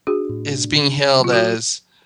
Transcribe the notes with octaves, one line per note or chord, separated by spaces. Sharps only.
D4 F#4 G#4
A2
D4
C#3
C#3
F#3
F4
F#4